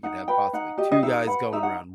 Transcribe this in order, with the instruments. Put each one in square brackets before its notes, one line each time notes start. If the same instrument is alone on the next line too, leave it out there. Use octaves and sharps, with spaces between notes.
[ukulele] D#4 F#5
B4 G5
D#4 F#5
G4 D#5
D#5
D#4 E5
B4 F#5
D#4 E5
F#5